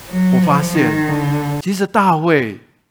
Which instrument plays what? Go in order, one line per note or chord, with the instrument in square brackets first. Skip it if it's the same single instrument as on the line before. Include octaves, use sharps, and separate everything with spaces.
[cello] F#3
F3
D#3
D3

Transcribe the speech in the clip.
我发现其实大卫